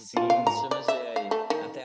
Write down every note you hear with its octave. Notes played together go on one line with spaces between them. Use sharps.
F4
F5
A#5
D5
E5
F5
A3
D#3